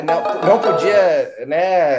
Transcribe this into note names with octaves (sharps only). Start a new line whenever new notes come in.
A#3 G#5
F#4 D#5
A#3 E4 F#5
A4 B4 E5